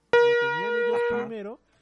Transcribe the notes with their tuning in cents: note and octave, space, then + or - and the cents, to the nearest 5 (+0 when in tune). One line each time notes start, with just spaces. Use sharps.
A#4 +35